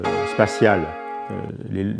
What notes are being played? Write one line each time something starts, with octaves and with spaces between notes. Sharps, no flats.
A#3 C#4 G#4 F5 G#5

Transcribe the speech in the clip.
spatiales, les,